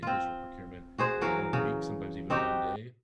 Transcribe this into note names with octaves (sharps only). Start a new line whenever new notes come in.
C4 F4
F#4 G#4 C5
E3 F#3 A#4 F5
C#3
C4 D#4 F#4 G4